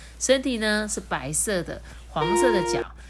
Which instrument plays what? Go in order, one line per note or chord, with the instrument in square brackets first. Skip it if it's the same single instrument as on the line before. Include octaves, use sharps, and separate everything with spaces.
[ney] F4 [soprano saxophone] A#4